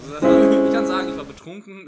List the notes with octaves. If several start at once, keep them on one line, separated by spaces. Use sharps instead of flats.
G#3 C4 C#4 E4 G#4